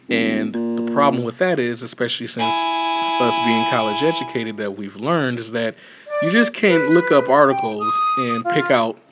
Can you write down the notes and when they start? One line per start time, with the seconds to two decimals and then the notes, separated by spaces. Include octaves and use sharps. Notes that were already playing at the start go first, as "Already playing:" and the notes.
0.09 E1
0.54 A#2
2.39 E4 G#5
6.08 D5
6.68 B4
7.48 G5
7.79 D#6
8.44 F4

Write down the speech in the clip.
And the problem with that is, especially since us being college educated, that we've learned is that you just can't look up articles and pick out